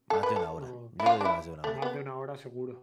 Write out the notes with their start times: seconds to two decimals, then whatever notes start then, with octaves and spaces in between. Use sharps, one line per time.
0.10 A4
0.23 B4
0.36 A4
1.00 E4
1.06 F4
1.21 D4
1.25 E4
1.64 A3
1.82 B3